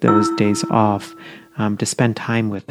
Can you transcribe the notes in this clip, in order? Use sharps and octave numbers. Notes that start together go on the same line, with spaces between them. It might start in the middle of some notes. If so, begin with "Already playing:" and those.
E4 E6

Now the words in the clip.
those days off um, to spend time with